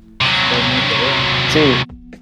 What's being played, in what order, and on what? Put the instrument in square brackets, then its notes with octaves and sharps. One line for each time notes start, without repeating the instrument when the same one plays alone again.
[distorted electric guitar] C3 F#3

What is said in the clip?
pues, todo el mundo te ve. Sí,